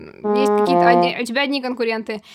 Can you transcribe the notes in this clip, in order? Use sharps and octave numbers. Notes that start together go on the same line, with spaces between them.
G#3
F3